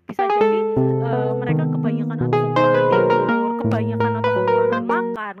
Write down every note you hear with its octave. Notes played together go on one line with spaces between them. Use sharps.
G4
G#4
G#3 A4
C3
B3
D#3
A#3
B2
G#4
D#4 C5
B4
F#3 A#4
A#4
A#3 A#4
A2
A2 A#4
B4
F#3
A#4
A#3 C5
A#4